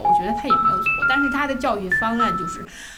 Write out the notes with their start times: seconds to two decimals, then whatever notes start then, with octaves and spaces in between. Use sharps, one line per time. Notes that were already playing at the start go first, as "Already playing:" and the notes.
0.05 G#5
0.50 E6
0.65 E6
0.86 E7
1.02 F6
1.92 A6
2.20 E6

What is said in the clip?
我觉得他也没有错，但是他的教育方案就是。